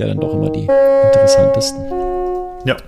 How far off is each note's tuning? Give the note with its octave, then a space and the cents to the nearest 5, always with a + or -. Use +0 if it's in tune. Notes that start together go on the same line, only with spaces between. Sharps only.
D#3 +10
C#4 -25
F#4 -35